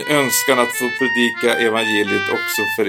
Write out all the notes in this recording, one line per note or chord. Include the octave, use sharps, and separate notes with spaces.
B4
A4
A#5
F4
G5
A5
G4
F4
A5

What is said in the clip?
önskan att få predika evangeliet också för